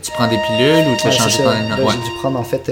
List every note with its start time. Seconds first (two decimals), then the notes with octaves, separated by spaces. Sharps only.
0.10 D#5 A#5
1.85 F4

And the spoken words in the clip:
Tu prends des pilules ou tu as changé pendant Là, J'ai dû prendre en fait